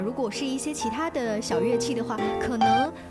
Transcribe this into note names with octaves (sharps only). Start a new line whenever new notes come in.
B2 A#4
A3 F4 G4
A#2 G5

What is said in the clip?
如果是一些其他的小乐器的话，可能。